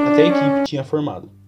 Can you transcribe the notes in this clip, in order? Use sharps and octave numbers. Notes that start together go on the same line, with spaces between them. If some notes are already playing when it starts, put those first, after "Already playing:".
Already playing: D4
C#4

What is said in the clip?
Até a equipe tinha formado.